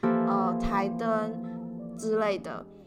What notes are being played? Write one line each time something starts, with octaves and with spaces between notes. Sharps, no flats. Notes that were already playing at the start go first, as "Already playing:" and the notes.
E3 F3 A#3 G4 A4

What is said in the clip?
呃台灯。之类的，